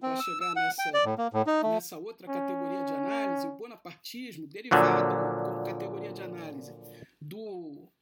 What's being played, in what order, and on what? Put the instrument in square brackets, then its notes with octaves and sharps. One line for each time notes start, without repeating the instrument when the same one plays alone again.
[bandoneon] C4
E6
E6
F#5
G5
D5
A2
A#3
A2
D#4
A3
[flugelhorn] C#4
[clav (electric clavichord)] A#2 D3 F3 F#3